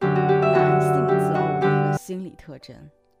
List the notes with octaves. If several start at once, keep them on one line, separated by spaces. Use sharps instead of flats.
F#2 D3 G4
F#4
G4
E5
F#2 D3 F#4
F#2 D3 G4
F#4
G2 D3 G4